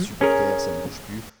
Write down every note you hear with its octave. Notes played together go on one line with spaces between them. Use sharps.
C#4 G#4 A#4